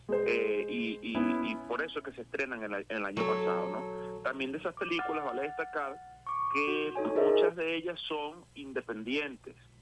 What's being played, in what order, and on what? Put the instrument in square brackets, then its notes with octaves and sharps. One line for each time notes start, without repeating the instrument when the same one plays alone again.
[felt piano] G#3 C5
B3 C#4 E4
[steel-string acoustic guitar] F#3 A4
[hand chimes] D6
F#5 F6 A6
C#6 D6
F#4
D#4 A4 C#5 G#5
F4 G#4 A#4 C5 D#5 E5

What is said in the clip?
y, y, por eso es que se estrenan en, en, el año pasado, ¿no? También de esas películas vale destacar que muchas de ellas son independientes.